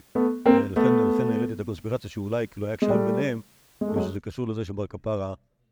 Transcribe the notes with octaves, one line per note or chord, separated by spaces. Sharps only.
A3 B3
A#3 C4
A3 B3
G#3
G3 A3
G#3
A3
F#3 G#3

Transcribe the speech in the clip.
לכן, לכן העליתי את הקונספירציה שאולי כאילו היה קשרים ביניהם, ושזה קשור לזה שבר כפרה